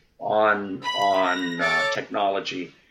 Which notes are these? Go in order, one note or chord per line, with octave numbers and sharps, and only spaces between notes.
B5
A#6
A4 C#5 D6 A6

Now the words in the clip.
on on uh, technology,